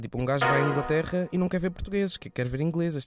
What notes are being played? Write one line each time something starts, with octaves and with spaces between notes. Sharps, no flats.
G#3 B3 F4 F#4 A#4 D#5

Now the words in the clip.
Tipo, um gajo vai à Inglaterra e não quer ver portugueses, que quer ver inglesas.